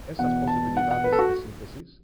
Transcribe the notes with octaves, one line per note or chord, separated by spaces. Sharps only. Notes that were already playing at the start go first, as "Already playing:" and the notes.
E2 B2 F#5
A5
F#5
F#5
B4
A4
F#4